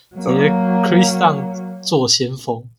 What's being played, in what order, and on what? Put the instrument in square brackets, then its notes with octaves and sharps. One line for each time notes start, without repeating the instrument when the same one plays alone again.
[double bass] F#3 A#3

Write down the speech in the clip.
直接 Chris Dunn 做先锋。